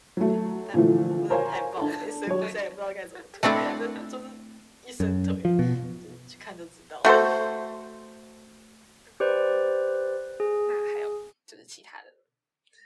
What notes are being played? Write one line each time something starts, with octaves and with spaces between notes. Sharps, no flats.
F#3 A3
A#2 D3 E3 F3 A3
A#4 C5 C#5 F5 G#5
D4 A4
F#3 C#5
A3 C4 D4 E4 A4
F#2
F3
B2
A3 F#4 A4 C5
G4 B4 C5 D5
G#4